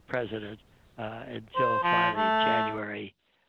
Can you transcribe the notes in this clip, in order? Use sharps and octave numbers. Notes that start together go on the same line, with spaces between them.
C5
F3
A3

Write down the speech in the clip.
president uh, until finally in January